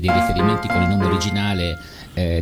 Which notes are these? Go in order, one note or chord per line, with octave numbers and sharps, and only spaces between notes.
A#2 F5
F3 G#3
A#2 F5
F3 G#3